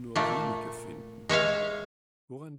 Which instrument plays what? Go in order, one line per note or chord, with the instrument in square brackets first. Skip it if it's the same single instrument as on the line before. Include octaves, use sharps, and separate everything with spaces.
[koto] A#2 A3
G#3 C#5 E5 F5